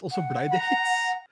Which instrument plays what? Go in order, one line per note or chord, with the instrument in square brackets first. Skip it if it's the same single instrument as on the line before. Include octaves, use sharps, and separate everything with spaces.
[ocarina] F#5
[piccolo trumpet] A#5